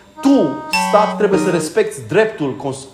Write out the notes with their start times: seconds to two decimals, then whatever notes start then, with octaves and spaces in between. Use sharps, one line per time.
0.17 D#4
0.73 F#3 G5 A5 B5 C#6
1.33 D#3 A#4 D#6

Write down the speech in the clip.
tu, stat, trebuie să respecti dreptul